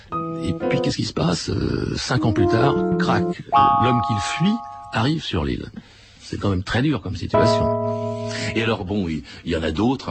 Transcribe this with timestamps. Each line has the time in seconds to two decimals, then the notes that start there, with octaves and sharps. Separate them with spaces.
0.12 E3 D#6
0.60 F2 B3 C4 F4
2.17 D#4
2.38 F4
2.58 A4
2.76 F#3
2.92 F3
3.13 F4
3.52 F5 G#5 C#6 D#6
7.33 A2 A#3 G#4 D#5 E5 B5